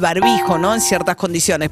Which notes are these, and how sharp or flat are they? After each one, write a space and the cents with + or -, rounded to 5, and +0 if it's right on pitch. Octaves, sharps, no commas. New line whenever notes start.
F4 +45 G5 +0 A#5 +10